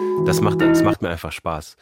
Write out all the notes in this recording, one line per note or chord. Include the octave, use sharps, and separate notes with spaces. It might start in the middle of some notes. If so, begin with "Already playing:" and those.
Already playing: G#3 F#4
E3
D#4 E4